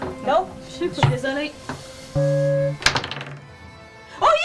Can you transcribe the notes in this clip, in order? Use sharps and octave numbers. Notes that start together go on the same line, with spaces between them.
D3 C#5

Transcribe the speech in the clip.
Non, je suis désolée.